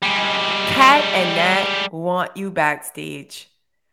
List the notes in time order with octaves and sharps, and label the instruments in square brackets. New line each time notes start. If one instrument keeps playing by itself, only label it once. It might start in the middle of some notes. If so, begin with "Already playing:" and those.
[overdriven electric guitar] G3 G#3